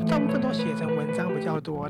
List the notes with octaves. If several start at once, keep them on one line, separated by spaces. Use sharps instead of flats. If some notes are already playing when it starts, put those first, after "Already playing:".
Already playing: A2 E3 A3
B4
C#5
B4
B4
B4
G4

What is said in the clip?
大部分都写成文章比较多。